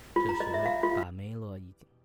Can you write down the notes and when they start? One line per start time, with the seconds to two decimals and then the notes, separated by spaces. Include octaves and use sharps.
0.16 F4
0.29 A#5
0.40 D#5
0.54 E5
0.66 F5
0.83 F4